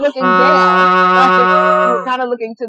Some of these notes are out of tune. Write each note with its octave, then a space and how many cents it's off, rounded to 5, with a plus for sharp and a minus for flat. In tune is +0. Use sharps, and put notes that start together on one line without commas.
F#3 -15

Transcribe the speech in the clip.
looking down. Like, you were kind of looking to